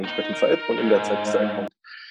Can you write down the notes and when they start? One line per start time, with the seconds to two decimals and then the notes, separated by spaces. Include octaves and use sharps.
0.05 D#4
0.33 A#4
0.77 G#2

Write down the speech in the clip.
entsprechend Zeit und in der Zeit ist der Account